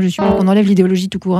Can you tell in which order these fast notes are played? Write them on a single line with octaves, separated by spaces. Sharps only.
D#4 G3 A3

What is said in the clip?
Je suis pour qu'on enlève l'idéologie tout court.